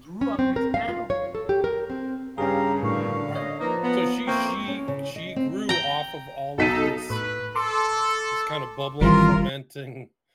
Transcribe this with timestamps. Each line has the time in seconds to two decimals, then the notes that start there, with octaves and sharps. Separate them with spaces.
0.21 C#4
0.39 C4
0.56 A#4
0.74 F5
0.89 F4
1.10 C#5
1.35 A4
1.49 G4
1.64 A#4
1.90 C4
2.38 G2 C#3 C#4 G4 G#4 F5 A#5
2.83 F#2 A2 D3 D4 F5 C#6
3.35 C#5 D#5
3.60 F3 A#3 D#4 B4 A#5
3.83 B3
4.27 F2 A3 A#3 C4 G5 C#6
4.68 C#4
4.88 C#3
5.16 D#5
5.36 C4
5.69 G5 A#5
6.58 B1 D#4 A4 B6 D#7
7.10 A2 B4
7.56 A4 C6 D6
9.01 G1 D#3 E3 G3 C4 F4 A#4 C6